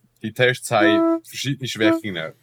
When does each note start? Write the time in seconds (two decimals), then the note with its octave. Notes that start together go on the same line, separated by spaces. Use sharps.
0.80 E4
1.82 E4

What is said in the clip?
die Tests haben verschiedene Schwächen,